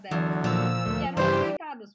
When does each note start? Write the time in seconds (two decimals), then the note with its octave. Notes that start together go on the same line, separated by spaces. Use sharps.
0.11 E2 D3 F#3
0.44 A#2 F3 E6
0.86 D2 A3
1.17 G2 C#3 E3 G3 D4 G4 C5